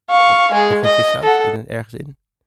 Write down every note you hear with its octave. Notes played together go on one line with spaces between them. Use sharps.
F5 C#6
G#3 G#4
D#5
A4 F#5